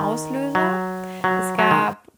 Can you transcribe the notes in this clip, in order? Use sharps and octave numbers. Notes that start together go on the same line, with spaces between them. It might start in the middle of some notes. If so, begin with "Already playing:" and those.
Already playing: D#3
F#3
F#3
F#3
D#3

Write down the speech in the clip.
Auslöser. Es gab